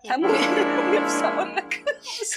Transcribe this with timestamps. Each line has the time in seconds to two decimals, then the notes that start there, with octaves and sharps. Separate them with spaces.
0.23 F3 G#3 A#3 C#4 D4 E4